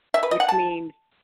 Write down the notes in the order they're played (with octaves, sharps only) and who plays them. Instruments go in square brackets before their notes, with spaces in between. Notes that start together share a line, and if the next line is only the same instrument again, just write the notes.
[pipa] E5
B4
D#5
F#5
A5